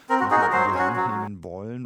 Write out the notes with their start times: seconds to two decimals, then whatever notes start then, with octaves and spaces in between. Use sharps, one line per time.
0.09 C4 A#4
0.20 F#4
0.31 D#4 F#4 G#4
0.41 A#4
0.53 F#3 C5
0.74 C#4 F#4
0.96 F#3